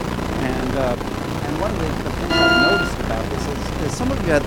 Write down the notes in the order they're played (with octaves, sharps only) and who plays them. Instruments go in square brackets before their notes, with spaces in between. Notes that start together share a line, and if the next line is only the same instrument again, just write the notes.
[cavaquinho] E4 F4 [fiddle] F6